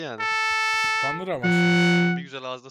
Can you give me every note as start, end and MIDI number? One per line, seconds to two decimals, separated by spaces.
0.20 1.22 69
1.44 2.22 53
1.44 2.15 78